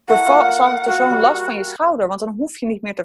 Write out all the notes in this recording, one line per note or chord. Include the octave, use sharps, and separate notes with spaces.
A3 E4 A#4 F#5
A#3 F4
F#4 F5 F#5
G3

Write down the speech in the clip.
zal het er zo'n last van je schouder, want dan hoef je niet meer te